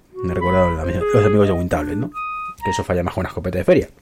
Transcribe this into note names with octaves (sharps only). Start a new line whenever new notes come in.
F#4
B5
C5
G#4
D#5
D4
D#6
A#5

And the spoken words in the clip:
me he recordado los amigos de Wintable, ¿no? Que eso falla más con una escopeta de feria.